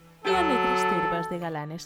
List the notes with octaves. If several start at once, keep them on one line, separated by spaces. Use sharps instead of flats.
F#3 A4